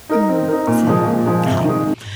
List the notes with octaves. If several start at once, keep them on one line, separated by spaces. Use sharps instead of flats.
D#4 A#4
C4
D#4 A#4
A#2
F3 G#3
A#2
F3 G#3
C3
D#3 G#3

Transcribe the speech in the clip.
嗯，是好。